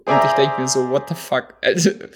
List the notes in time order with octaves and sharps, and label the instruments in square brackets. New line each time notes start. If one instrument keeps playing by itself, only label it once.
[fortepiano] G#4 C5 D5 E5 G#5 A#5